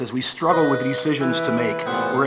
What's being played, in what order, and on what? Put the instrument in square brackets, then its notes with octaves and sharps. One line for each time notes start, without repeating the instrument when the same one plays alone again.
[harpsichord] B4 D#5
[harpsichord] E3 [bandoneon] E4 B4
[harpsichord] A1 B3 C#6 [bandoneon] A#2 C5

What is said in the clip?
as we struggle with decisions to make or